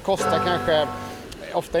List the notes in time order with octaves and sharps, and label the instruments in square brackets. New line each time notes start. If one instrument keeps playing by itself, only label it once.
[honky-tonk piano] G1 G2 A4 C#5 F#5 E6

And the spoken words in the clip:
kostar kanske Ofta